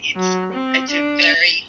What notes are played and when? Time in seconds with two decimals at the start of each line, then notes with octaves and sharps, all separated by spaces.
0.16 F#3
0.53 C4
0.91 D4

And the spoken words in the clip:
it's it's a very